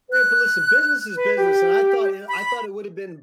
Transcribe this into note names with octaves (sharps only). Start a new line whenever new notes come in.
F#6
B4
G4
B5